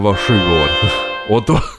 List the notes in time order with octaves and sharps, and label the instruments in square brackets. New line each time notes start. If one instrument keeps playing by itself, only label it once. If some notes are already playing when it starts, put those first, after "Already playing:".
[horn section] G2 F4 C5